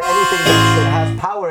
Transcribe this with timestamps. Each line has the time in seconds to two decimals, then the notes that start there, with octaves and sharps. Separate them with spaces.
0.01 F4 F#4 C5
0.46 A1 G#4 F5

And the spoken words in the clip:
anything that it has power